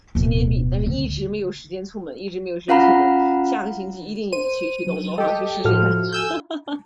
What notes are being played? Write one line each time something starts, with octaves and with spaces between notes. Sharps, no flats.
D1 B2
D3
C#4 F4 F5 F#5 A#5 B5
C5 D#7
F#3
G4 A4 D#5 G5
A2 F3 F#4 A4 F6
G#5 E6 G6